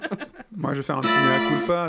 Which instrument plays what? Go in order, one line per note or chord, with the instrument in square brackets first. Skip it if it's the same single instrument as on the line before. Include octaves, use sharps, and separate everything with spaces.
[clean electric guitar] A2 A3 [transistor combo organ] F4 [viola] D5 B5 [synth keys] E6 A6